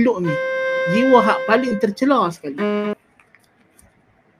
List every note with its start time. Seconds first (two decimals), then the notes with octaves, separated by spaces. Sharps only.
0.25 C5
2.58 G#3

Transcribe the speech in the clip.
lu'mi. Jiwa hak paling tercela sekali.